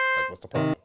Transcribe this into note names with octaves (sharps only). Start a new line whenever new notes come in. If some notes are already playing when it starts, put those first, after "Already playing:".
Already playing: C5
C3 D#3